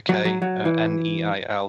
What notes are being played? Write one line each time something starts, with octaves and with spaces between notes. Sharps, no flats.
F#3
F#3
F#3
E3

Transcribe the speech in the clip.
K, uh, N E I L